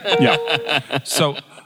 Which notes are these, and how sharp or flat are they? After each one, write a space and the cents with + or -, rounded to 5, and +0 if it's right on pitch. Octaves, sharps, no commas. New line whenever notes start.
A#4 +0 F#5 +0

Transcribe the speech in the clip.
yeah so